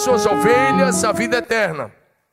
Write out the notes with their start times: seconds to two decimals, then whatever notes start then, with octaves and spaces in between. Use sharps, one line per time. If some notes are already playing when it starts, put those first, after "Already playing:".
Already playing: G#4
0.11 G#3
0.31 D4
0.52 C#3
0.72 F#3
0.94 E4
1.14 E4